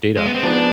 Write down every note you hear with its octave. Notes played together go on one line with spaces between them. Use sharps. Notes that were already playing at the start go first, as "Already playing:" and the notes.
G#3
B3
C4
F3 B3 D4 D#4 G#4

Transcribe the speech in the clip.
data